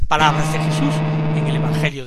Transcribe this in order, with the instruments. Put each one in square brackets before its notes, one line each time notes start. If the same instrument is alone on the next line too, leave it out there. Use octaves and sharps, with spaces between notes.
[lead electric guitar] C#2 D#3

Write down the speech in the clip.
palabras de Jesús en el Evangelio